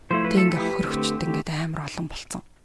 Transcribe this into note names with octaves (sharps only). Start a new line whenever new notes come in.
F3 A3 E4 C5
B4
A4
G4 B4
D3 A3 C4
G4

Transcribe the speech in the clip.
тэг ингээ хохирогчд ингээд амар олон болцсон.